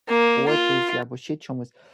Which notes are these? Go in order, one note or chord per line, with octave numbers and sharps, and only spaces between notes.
A#3
F4